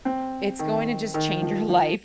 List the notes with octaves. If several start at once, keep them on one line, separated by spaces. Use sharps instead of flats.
C4
D#3
D#3
F3
F3